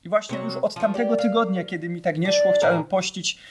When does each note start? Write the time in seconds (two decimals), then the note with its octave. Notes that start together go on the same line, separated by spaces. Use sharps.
0.29 C3 E3 F#3
0.76 F3 A3
0.94 G4 D5
1.19 F5
2.25 D4
2.62 A2 D3 G#4 A#4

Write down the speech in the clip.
I właśnie już od tamtego tygodnia, kiedy mi tak nie szło, chciałem pościć.